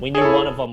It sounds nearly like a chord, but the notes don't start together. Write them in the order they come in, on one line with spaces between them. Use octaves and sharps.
G#4 C#5 A4 E4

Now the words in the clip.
we knew one of them